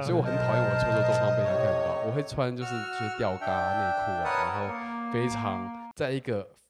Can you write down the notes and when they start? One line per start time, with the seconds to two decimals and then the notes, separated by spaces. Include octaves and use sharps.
0.06 B1 D3 E3 A#3
0.25 A#4 C5 D#5 A5
1.44 A2 C3 C#5
2.61 F#4 C#6 E6 F6
3.41 D4 E5 G5
4.24 A#4 B4 C#5 F#5 A5 D#6
4.68 A#3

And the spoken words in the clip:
所以我很讨厌我的创作状况被人家看到。我会穿就是就是吊嘎内裤啊，然后非常在一个